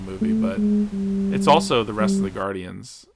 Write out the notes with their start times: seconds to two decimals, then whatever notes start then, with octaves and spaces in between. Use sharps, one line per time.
0.21 A3
0.57 G#3
0.92 G3
2.00 G3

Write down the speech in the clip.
movie. But it's also the rest of the Guardians.